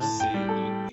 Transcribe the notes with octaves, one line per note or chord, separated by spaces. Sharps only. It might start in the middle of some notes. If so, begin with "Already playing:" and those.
Already playing: A2 A5
G5
G3
A4